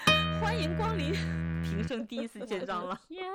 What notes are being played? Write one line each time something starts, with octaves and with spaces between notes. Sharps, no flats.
E2 D#5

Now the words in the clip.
欢迎光临，平生第一次见蟑螂。